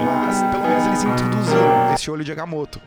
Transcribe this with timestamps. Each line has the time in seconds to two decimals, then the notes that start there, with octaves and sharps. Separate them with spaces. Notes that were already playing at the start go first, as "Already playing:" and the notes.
Already playing: G3 B3 D#4 G#4
0.23 G3
0.64 B3 D#4 G#4
1.06 B2
1.47 F#3 A#3 D4 G4